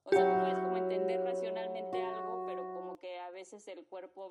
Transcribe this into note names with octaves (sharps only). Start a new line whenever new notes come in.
F#3 E4 F#4 G4
F#4